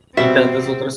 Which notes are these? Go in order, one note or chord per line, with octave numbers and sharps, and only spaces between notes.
B2 G3 C4 E5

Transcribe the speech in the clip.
e tantas outras